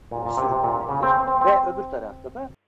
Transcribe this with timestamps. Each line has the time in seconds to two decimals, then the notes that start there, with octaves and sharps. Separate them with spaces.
0.11 A#2
0.26 A#2
0.37 C3
0.51 C3
0.63 A#2
0.89 C#3
1.03 C4
1.28 C4
1.41 C4